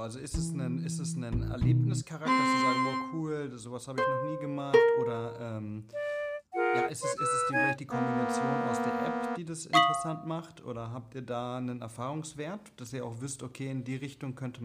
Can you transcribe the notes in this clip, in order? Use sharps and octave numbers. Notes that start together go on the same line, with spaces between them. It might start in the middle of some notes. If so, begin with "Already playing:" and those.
E3
A1
B2 D#3
C4 C6
C5
A#4
D5
F4 G#4 A#4 F#5
B4 C#5 C6
B4 E6
D#4 C#5 G#5 G#6
A#3 B3
F5 C#6 D#6 B6 F#7